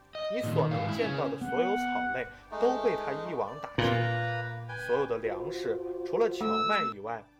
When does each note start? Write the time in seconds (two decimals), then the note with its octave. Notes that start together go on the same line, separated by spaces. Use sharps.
0.15 D#5
0.43 A#2 D#3
0.55 D#3
0.71 G#2 F5
0.88 E4
1.02 C#4 G#4
1.41 B3 F#5
2.51 G#3 A3 D#4
3.47 D5
3.78 A#2 A#3 B4 A#5
4.69 B4 G5 G#5
5.25 F4 F#4 C5
6.41 A3 E6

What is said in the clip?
你所能见到的所有草类都被它一网打尽。所有的粮食，除了荞麦以外，